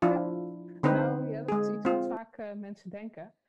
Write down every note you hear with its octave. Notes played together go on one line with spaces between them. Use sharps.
F3 D4 E4 F4
D3 C4 D#4 B4 C5
G#3 G#4
C4 F4